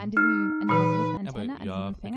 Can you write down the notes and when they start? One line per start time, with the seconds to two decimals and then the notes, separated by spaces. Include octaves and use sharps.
0.17 D#4 F6
0.69 A#2 D3 E3 B4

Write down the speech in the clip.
an diesem, an dieser großen Antenne, Aber an ja, diesem Empfänger.